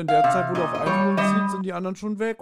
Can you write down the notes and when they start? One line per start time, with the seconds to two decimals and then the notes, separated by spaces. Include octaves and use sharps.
0.08 F5
0.24 C3
0.55 A#2 D#5
0.75 D#5
0.86 G3 C#5
1.17 G3 D#5